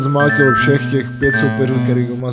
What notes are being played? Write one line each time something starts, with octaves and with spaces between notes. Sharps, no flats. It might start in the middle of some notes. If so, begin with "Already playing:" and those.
Already playing: E6
A2 G6
A6
G6
E6
B2 G6
A6
A2 G6
B2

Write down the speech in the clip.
zmátil všech těch pět soupeřů, který má